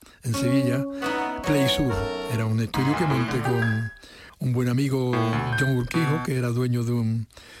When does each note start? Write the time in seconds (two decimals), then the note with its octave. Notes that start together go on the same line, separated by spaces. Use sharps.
0.34 C#4
1.02 B3 D#4 E4 F#4
1.43 E3 F#3 B3 C#4 C#5
1.90 F#2 A3 A#4
2.74 G#2
2.93 D2
3.10 A2
3.28 D3
3.45 G4
3.62 G#6
5.13 A2
5.33 D2
5.53 G6
5.94 B2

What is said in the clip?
en Sevilla, Play Sur. Era un estudio que monté con un buen amigo John Urquijo, que era dueño de un